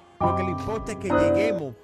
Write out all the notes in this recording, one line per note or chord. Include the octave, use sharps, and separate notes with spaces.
F#2 C3 D#5 G5 B5 D6
B3 D4 E4 C5 D5 A#5 D#6 F#6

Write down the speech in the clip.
Lo que le importa es que lleguemos.